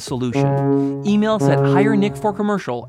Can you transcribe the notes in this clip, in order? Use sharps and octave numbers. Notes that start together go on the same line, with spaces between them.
C#3
C#3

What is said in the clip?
solution. Email us at hirenickforcommercial